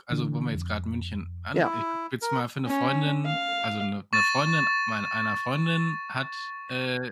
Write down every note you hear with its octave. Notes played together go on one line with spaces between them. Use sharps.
D3 E3
F2
E4
A#4
C#4
F5
C#6 A6 D#7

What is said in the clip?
also wo wir jetzt gerade München an, ja. ich jetzt mal für eine Freundin also eine, eine Freundin meine, einer Freundin hat äh,